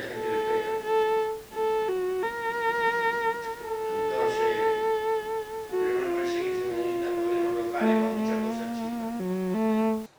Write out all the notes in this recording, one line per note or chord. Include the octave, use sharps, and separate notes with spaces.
A4
A4
A4
F#4
A#4
A4
F#4
F4
F#4
F4
A3
A3
A#3
F#3
A3